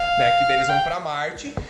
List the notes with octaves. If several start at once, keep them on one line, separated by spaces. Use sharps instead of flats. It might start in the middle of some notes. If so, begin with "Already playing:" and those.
Already playing: F5
G5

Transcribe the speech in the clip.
né? Que daí eles vão pra Marte